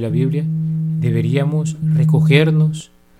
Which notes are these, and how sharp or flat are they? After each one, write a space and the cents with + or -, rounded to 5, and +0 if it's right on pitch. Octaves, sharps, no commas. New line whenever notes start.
D#3 +40
D#3 +10